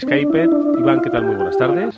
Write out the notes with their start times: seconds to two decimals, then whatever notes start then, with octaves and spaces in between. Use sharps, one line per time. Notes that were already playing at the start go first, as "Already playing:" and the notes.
0.02 C4
0.07 D4
0.30 E4
0.52 D4
0.74 E4
0.96 F4
1.18 G4
1.40 G4
1.62 F4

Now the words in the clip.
Skypet. Iván, ¿qué tal? Muy buenas tardes.